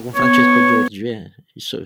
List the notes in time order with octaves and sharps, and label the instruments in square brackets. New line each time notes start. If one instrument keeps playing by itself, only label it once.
[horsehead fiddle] B3 [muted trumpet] C#5